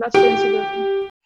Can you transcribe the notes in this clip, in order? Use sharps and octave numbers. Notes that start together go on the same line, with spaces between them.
G4 D7